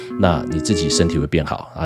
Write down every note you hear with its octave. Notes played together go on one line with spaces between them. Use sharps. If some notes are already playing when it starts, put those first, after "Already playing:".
Already playing: F#4
B3
F#4
D#4
G#4
B3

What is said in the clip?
那你自己身体会变好啊。